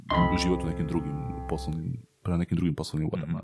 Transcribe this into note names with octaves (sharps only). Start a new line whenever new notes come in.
C2 F2 F3 D#5 B5 C6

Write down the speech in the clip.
život u nekim drugim poslovnim, prema nekim drugim poslovnim vodama.